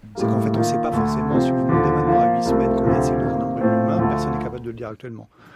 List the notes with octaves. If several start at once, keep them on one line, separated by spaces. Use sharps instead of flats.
A2 G3 A#3
D#3 A#3 F4
D2 D3 A3
C3 F3 C4
D#2 D3 F3
F3 A#3 F4
C2 C3 F3 A3
D2 C3 F3
C3 D#3 A#3
A2 A3 C4 F4 C5
D2 D3 F3 A3